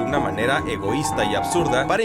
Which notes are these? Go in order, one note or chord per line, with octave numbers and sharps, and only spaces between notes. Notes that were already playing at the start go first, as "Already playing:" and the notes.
Already playing: G2 E5 F#5
D#3 F#5 G#5
G2
G2
D#3 G5 A5
G5 A5
F#2
F#5 G#5
F#2 F5 G5
G5 A5
D#3
F#5 G#5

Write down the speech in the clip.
una manera egoísta y absurda para